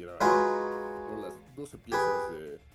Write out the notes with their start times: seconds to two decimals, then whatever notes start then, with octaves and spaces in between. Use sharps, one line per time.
0.21 F#3 G#3 D#4 F4 G#4 B4
1.92 G4 G#4 B4